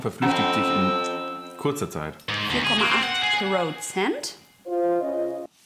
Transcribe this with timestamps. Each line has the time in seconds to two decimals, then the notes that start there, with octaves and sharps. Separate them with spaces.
0.22 F2 C4 C#4 F#5 A#5 E6
2.29 G#2
2.50 D2
2.64 G#4
2.79 A#3
2.91 C4
3.03 F#5
3.22 G#4
4.66 F4 C5
5.01 C#3 D#5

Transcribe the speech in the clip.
verflüchtigt sich in kurzer Zeit. 4,8 Prozent.